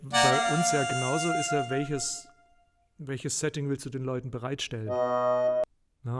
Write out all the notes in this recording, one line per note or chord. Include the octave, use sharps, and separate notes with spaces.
A#3 D5 F#5
F5
B2 D#5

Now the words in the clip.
bei uns ja genauso ist ja, welches, welches Setting willst du den Leuten bereitstellen? Na,